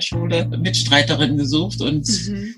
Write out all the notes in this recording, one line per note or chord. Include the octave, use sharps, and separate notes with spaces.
A1 G2 A#2 D4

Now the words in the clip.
Schule Mitstreiterinnen gesucht. Und mhm.